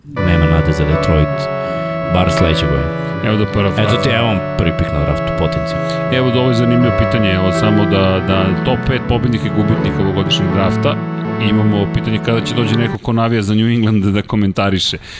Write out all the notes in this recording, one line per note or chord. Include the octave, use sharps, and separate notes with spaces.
D2 B4 D5
C#3 F#3
D2 C#5 E5
C#3 F#3
E2
C#3 E3
E2 B4 D5
C#3 E3
G2
D3 F#3
G2 C#5 E5
D3 F#3
E2
C#3 E3
E2
C#3 E3
G2
E3
G2 C#5 E5
E3
E2 E4 G4
B2 F#3
E2 F#3 A3
B2 F#3
D2
C#3 E3
B3
D2 F#3 A3
G3
C#3 E3
G3
G3
A2 F#3 A3
E3
A2 F#3 A3
E3
E2
D3 F#3
A3
G3